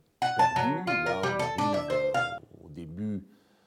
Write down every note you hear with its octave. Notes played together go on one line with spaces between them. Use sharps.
F#5
A5
F#3
F4
A#4
G3
A4
D4
E5
C5
F5